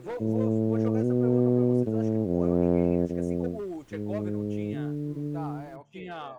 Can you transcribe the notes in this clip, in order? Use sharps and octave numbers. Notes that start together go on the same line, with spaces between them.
A2
B2
A2
F2
F2
G#2
D3
D3